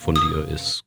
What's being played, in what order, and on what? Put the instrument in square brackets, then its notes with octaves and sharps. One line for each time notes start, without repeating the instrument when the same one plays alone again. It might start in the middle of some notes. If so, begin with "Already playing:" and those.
Already playing: [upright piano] F1 D#2 C#3
[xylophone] D#6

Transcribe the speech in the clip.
von dir, ist